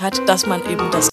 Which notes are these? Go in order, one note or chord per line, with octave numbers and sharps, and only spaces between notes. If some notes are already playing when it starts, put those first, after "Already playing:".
C4 B4
B3 A#4
G#3
F#4 A#4 A5 C#6 D#6
A#1 D#4 A4 C5 C#6 D#6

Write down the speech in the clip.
hat, dass man eben das